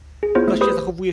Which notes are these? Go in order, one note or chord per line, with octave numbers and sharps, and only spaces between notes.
G#4
B3 E4 F4 G#4 C5 C#5
A3
G4 B4 C5 B5 D#6